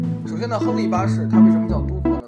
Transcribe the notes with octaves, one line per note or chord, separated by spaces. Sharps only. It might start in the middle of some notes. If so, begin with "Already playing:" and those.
Already playing: A2 E3 B3
A2
A3 E4
A2
A3 E4
C#2
B3 E4